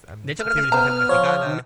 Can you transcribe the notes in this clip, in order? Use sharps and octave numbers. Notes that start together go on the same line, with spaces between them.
F6
B3 C5 A#5
F3 C#5